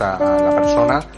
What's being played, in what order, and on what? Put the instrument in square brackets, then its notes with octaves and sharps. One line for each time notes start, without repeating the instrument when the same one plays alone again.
[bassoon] D4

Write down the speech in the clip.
a, la persona